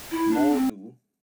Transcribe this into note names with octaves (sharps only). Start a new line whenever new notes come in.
E4
D4
C4